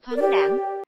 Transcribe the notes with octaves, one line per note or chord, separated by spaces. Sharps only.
A#4
D5
G4